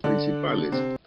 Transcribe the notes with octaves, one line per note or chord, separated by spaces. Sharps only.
D3 D4
C3 C4